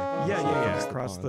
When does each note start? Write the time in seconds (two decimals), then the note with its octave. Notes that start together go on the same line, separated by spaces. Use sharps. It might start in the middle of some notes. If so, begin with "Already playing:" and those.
Already playing: C#4
0.12 E3
0.32 C#3 G#4
0.44 G#4
0.52 D#4 A#4
0.73 C#3 B4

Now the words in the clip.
We Yeah, say yeah, yeah. Across pond.